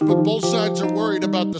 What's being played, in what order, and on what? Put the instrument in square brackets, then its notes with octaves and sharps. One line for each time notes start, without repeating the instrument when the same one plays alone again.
[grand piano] D#3 [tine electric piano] G4
[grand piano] F3
D#3
[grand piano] F3 [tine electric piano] G4
[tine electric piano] D#4
G3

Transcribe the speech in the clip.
but both sides are worried about the